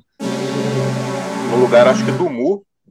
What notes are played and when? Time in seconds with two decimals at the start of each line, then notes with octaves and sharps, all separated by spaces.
0.19 C3 F#3 G3 A3 C#4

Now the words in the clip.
hum. no lugar, acho que do Mu.